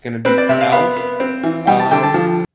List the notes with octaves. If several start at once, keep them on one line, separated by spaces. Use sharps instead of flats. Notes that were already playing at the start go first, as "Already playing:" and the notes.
C4 B4
D5
C3 E5
F5
B3 F5
B3
C4
E3
G3 G5
A5
D3 G5
A5
F3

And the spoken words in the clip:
going to be out. Um,